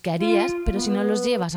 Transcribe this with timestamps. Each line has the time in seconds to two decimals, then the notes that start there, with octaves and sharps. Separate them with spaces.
0.20 F4
0.75 B3